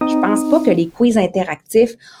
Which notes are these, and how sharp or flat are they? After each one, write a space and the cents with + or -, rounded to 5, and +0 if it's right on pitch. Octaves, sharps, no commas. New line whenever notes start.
C4 -15 D#4 +0 D#6 -5